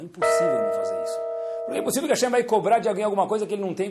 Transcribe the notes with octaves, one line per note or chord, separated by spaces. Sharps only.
A#4 D#5 E5